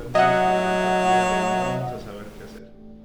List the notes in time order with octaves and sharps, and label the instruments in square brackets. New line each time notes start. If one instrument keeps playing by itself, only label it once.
[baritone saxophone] F#3 [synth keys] D#5 E5 F#5